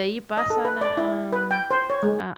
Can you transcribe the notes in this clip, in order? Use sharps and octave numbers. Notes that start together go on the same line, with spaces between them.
D#5
A4
B4
D5
E4
B4
G5
C5
C#5
G#3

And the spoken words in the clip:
ahí pasan a, a,